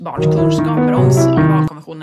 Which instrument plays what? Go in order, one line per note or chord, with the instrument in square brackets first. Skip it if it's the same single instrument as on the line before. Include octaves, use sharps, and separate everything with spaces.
[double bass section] D#3 [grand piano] F#3
[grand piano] E4
D#3
B3
[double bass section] C3 [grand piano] F#3
[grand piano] E4
D#3